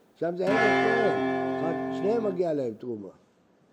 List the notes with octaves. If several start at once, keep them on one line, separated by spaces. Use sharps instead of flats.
F2 C3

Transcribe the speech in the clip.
שם זה עבד כהן. אחד, שניהם מגיע להם תרומה.